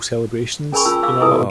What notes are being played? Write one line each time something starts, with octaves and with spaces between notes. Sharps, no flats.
C#4 G#4 A#4 G#5 B5 C#6
C#4 F4 A5 E6
F5 D6 E6
E4 A4 B4 G#5 D#6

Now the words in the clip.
celebrations? You know, I don't oh.